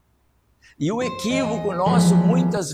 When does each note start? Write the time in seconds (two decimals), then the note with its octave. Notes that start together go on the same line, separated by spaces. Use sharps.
1.01 C5
1.30 E2 D#5
1.86 D#2 E3 F3 G3 G#3